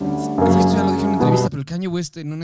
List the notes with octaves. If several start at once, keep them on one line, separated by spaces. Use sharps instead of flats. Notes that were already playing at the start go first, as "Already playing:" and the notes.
Already playing: D2 D3 G3 C#4
F#2 C#3 F#3 A#3
B2 G3 B3